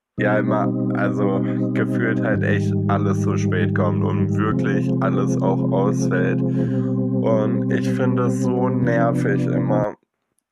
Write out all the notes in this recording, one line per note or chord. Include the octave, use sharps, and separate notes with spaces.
B2 G3 C4 D#4
G#2 D#3 G3
C3 F3 G#3 C4
B2 G3 C4
C3 F3 B3 D4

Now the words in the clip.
ja immer, also gefühlt halt echt alles so spät kommt und wirklich alles auch ausfällt. Und ich finde es so nervig immer.